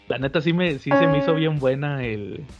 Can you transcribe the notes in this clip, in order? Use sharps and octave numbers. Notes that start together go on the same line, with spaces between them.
C#4